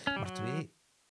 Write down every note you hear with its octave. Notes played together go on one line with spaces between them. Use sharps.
C#4
G3
F#3